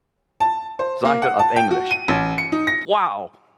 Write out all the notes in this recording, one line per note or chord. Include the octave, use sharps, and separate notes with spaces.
A5
C5
A#3
F#5
A5
G5
F#4
D#7
A1
C#7
D#4
A#6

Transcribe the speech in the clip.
Sagt dort auf Englisch. Wow.